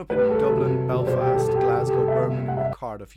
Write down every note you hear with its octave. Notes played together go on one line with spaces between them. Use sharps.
A2 G3 B4
A4
C3 F#3
B2 G3
D5
C5
G4
B2 F#3 A4
G4
C3 G3 A4
G4
A4
E5
C3 G3
F#5
E5